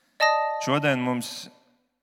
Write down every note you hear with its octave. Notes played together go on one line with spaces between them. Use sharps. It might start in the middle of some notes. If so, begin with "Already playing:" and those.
D5 D#5 A5 D#6 A#6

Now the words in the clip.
Šodien mums